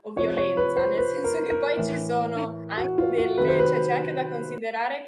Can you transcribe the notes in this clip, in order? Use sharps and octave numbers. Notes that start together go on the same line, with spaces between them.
C3 F3 C#5
C#5
B4
C5
B4
A#4
A#4
A2 E3
F#4
F4
F#4
C3 D#3 F#3 B4
C5
B4